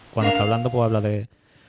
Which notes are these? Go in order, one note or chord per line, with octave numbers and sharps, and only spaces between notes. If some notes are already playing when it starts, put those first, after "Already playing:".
D4 A#4 F5
F5